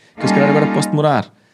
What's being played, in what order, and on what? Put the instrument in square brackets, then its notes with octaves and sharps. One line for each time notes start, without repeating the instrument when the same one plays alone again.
[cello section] G3 A#3 C#4 D#4 F4 A4